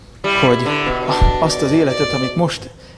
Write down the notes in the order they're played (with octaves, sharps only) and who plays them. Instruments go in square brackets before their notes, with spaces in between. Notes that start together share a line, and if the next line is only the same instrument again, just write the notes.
[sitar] G3 [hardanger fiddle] E4
[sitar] D3
B2
[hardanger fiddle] D4
D5
D5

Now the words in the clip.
hogy azt az életet, amit most